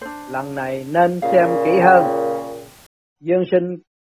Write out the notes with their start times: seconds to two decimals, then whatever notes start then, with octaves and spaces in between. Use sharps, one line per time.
0.01 D4 C5
1.22 A#2 C#3 F5
1.82 G5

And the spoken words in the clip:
Lần này nên xem kỹ hơn. Dương sinh,